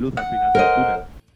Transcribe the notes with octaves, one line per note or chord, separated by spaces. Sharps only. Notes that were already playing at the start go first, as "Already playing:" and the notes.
F#5
A#4 C5 D#5